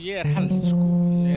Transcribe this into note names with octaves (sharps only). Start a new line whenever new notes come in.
D3
F#3
F#3
F3